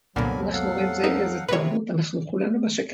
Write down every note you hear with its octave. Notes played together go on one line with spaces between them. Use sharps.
C2 F2 A#2 D3 F#3 B3 G#5 B5
A4 F5 F#5
D#4
C3 E3 C4 A#4 B4 C#5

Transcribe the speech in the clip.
אנחנו רואים זה, איזה תרבות, אנחנו כולנו בשקר.